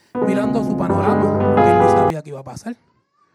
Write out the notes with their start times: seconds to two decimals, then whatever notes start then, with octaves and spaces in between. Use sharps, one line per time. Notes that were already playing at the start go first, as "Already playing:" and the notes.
0.15 B3
0.21 C3 G#3
0.44 D2
0.66 F3
0.89 G2 G3
1.06 G#3
1.12 D3
1.23 G#3
1.34 G2
1.40 G3 B3
1.57 B1 F4 G#4
1.80 B2 G4 B4